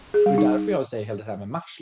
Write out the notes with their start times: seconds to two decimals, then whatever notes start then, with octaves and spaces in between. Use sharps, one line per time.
0.14 G#4
0.26 G3
0.38 D#4